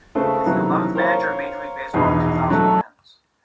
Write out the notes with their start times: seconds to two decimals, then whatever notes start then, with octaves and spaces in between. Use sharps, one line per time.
0.15 C#3 A3 B4 C5
0.46 C3 D#3 E3 F#3 A#3 B3
0.95 A#4 C5 C#5 F5
1.93 A#1 E2 B2 D#4 D#5
2.50 F#3 A3 A4